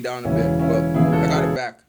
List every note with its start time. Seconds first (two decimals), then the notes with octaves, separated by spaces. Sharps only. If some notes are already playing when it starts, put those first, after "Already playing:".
0.25 E1 E2 C#3 E3 C#4 E4
0.60 C#4 E4
0.94 E1 E2 C#3 E3 E4 G#4
1.12 F#4 A4
1.29 E4 G#4